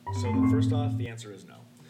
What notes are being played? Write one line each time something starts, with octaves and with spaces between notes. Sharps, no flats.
G2
B3
A3
C4
A2